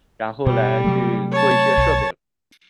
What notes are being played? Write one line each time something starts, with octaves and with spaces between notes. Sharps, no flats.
B2 G3
C3 F#3 A3
C#5 A5
B1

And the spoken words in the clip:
然后来去做一些设备了。